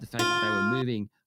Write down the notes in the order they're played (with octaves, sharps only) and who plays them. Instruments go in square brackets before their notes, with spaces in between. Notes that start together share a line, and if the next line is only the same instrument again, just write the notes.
[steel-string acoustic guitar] F4